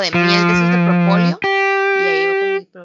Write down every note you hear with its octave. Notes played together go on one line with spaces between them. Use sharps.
F3
G4